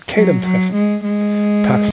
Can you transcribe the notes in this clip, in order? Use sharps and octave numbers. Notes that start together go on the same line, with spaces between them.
F#3
F#3
G#3
G#3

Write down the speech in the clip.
Calem-Treffen. Tags